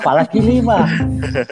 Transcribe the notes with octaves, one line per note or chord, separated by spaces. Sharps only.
E2 C#3
E3 A3
D#2 G#2 C3 C4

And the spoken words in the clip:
apalagi lima.